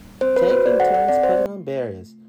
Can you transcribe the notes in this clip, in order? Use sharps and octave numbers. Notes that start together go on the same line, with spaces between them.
C4 C5
B4
F#4 C5
D5
A4 F#5
F#5
C4 D5
C5